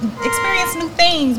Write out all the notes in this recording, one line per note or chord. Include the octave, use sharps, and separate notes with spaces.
A#4 C6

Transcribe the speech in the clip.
experience new things.